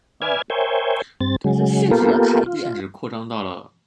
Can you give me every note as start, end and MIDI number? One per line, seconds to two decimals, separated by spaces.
0.22 0.42 71
0.22 0.42 74
0.22 0.42 76
0.22 0.42 80
0.22 0.42 89
0.22 0.42 92
0.50 1.02 70
0.50 1.02 72
0.50 1.02 73
0.50 1.02 76
0.50 1.02 79
0.50 1.02 80
1.21 1.36 43
1.21 1.36 60
1.21 1.36 93
1.44 1.91 49
1.44 1.91 54
1.44 1.91 56
1.91 2.44 58
1.91 2.44 59
1.91 2.44 65
1.91 2.44 67
1.91 2.44 69
1.91 2.44 70
2.46 2.80 65